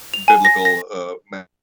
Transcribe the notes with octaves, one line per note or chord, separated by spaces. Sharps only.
F7
G#5
A#6
A#6